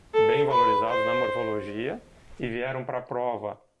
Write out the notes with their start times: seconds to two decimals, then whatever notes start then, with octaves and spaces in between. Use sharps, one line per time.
0.14 A4
0.51 B4
0.89 C5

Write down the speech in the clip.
bem valorizados na morfologia e vieram para a prova